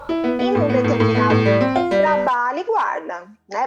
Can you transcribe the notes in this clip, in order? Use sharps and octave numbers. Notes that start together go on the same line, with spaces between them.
E4
B3
B3
A2
B3
A2
A2
B3
A2
G3
C4
F4
G3
G3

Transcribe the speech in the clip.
E num determinado trabalha e guarda, né?